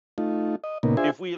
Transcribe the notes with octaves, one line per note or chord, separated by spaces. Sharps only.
A3 D#4 F4
D#5
A#2 C#3 A#3 B3 D#4
D4 F4 G#4 C5 E5 G#5